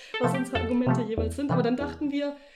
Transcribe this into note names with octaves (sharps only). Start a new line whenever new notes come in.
A4
C3 F3 A3
G4
F2 A4
C3 F3 A3
E2
C3 E3 G3
E2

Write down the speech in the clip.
was unsere Argumente jeweils sind. Aber dann dachten wir,